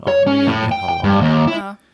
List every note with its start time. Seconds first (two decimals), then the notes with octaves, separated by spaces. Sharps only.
0.08 C#5
0.27 C#4
0.47 A2
0.72 G5
0.89 G5
1.04 G2
1.21 D#2
1.48 E4